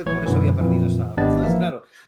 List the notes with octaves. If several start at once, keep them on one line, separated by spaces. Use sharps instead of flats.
A#1 E3 A3 C#5 G#6
F#2 B2 D3 E3
F2 A#2 E3
G#1 B3 D4 G4 D#5 A6
E3 F3 A#3 E5